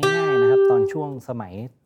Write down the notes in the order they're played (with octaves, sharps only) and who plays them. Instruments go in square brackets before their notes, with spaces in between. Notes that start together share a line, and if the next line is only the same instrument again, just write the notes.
[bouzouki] G4